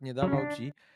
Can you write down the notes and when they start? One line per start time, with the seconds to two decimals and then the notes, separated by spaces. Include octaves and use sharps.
0.22 F#3
0.28 C#4
0.33 D3
0.38 D4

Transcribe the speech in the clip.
nie dawał ci